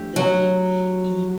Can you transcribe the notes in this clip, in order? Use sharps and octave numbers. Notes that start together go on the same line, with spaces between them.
F#3